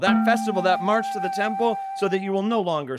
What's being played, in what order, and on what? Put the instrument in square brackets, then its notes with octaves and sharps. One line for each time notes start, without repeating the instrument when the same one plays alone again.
[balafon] A3 [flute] G5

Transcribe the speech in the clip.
that festival, that march to the temple, so that you will no longer